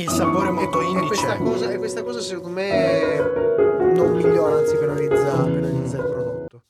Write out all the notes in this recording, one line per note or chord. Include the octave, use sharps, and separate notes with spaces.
F#2 E3 B3 D#4 D#6
C#6
B5
B5
C#6
C#6
B5
A#2 F#3 B3
D#3 A#3 C#4 E5
C#5
B4
B4
A#4
G#4
F#4
A#2 A#3 D#4 G#4
G#4
A#4
A#4
A#4
G#4
E2 C#3 E3 B4
B4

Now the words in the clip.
Il sapore molto e, indie e questa, cosa, e questa cosa secondo me non migliora, anzi penalizza, penalizza Mm. il prodotto.